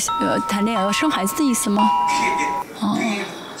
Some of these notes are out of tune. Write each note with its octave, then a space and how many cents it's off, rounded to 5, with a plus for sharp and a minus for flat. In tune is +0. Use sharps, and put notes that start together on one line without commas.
A#5 +0 E6 +0
C#6 -40 E6 +0
G#5 -25 B5 -25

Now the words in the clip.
呃谈恋爱要生孩子的意思吗？啊，